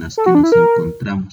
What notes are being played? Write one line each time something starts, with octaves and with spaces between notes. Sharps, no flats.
A4
F#4
D4
E4
A#4